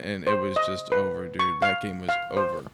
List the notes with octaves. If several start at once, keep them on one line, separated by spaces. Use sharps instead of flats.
C5
D#5
B4
C#6
F5
F5
C5